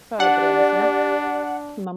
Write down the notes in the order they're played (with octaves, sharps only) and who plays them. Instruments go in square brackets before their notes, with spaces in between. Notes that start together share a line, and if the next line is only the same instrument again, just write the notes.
[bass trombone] D4 [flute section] G4 D5 [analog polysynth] F#5